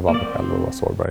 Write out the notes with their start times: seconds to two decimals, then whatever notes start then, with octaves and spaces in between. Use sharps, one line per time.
0.08 A#3
0.14 D5
0.20 C4